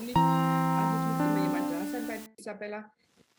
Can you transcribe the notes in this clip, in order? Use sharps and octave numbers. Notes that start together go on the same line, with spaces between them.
E3 C4 A#5
D4